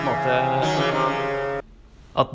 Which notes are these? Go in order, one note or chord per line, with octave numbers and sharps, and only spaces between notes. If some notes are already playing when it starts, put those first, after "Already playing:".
Already playing: C#3 E3
D#3 F#3
C#3 E3
C3 D#3
C#3